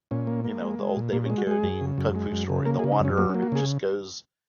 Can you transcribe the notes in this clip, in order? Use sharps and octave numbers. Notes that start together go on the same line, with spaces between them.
A#2 C#4
A#3
A#3
G#3
G#3
A#2
A#2 A#3
C#4
G#3
F#4
G#3 G#4
F#2
C#3
F#2
G#3
F#2
C#3
A#3 A#4
G#4
C#3
D#4
F#2
C#4
F#3 A#3
C#4
A#3
F#4
C#3 G#4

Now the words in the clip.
you know the old David Carradine kung fu story, the wanderer who just goes